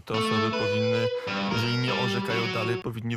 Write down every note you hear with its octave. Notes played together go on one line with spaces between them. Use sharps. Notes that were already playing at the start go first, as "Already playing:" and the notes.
A3
B4
G2
A#4
G3
F#3